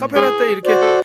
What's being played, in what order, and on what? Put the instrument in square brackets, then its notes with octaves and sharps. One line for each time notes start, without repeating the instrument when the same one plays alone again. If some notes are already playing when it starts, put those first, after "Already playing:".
[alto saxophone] G#4
[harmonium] F#4 C5 D5
[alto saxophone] A4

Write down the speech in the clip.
카페 라떼 이렇게